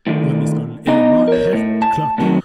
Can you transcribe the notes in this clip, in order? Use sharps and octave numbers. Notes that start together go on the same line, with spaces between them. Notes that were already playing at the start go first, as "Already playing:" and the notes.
A2 D3 D#3
B3 D4 D#4 D#5 A#5
A#4 C#5
A2
A5
A2 C3 D#3 F3 F#3